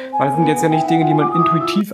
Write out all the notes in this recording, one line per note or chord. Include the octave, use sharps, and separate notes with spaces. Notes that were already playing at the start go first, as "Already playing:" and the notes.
Already playing: C4
G#5
A#3
B3
D#4
G#5
E4 G5
F#5
F4 F#5
G#5
D6
F4 D#6
E4
F4
F4 E6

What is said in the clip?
Weil das sind jetzt ja nicht Dinge, die man intuitiv